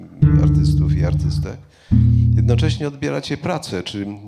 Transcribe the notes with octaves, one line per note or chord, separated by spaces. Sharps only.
C#2 F#2 D3 D#3
E2 A#2 G#3 B3